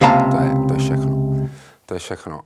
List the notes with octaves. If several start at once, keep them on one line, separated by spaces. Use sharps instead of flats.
C#2 C3 A#3 F5 A5 A#5